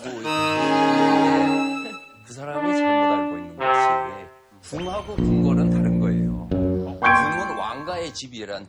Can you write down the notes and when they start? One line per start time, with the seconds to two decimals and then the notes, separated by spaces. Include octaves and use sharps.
0.25 D#3 D#6 E6
0.59 C#4 G#4 G#5
1.45 E6
2.54 D4
3.59 C3
5.18 A#1
6.51 F#2
7.02 G5 C6 C#6 G6 G#6 D7